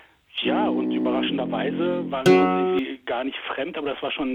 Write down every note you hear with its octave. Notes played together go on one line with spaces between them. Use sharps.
B1
F1
F#2 F#3